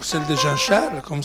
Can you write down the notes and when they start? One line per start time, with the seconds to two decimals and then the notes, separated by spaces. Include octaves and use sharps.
0.12 F#4
0.37 C5
0.68 C4